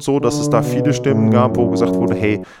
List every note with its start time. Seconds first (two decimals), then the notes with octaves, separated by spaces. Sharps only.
0.20 D3
0.63 B2
1.07 A2
1.50 F#2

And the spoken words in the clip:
so, dass es da viele Stimmen gab, wo gesagt wurde, hey,